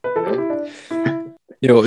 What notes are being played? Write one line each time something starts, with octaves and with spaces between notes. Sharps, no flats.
B4
A4
G4
E4
D4
E4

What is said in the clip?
you know? You're,